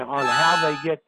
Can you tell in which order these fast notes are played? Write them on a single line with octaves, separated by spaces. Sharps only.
A5 E6 G#5 D#6 F#6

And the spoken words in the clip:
on how they get